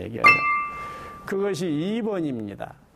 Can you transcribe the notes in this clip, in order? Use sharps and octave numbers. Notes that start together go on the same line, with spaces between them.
D6 C7 E7